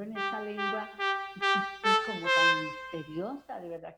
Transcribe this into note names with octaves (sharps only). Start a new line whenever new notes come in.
G4
G4
G4
G4
A4
C5